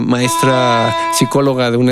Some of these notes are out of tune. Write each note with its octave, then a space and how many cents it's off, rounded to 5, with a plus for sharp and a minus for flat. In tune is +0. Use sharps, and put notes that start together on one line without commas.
E4 +15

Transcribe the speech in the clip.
maestra psicóloga de una